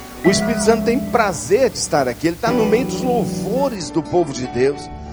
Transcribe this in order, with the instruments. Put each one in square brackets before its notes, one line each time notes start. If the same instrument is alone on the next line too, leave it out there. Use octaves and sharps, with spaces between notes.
[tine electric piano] F3 G#3 E5 B6
[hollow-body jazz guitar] E3 F#3 D4 G4 B4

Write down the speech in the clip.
O Espírito Santo tem prazer de estar aqui. Ele está no meio dos louvores do povo de Deus.